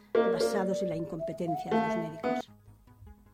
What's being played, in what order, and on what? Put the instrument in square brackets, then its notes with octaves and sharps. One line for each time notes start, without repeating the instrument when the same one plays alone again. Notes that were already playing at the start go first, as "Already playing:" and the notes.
[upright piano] A#3 [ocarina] D#5
[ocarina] D5
C#5
[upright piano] A#3 [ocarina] D5
[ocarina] E5
F5
F#5
[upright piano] A3 [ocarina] F5
[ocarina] E5
[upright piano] B3 [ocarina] E5